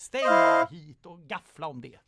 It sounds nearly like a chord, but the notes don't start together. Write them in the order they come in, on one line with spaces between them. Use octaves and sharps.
D#5 C5 F5 E4